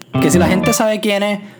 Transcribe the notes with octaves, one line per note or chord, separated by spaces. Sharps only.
C3
F#2
D#2
D5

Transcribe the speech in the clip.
Que si la gente sabe quién es,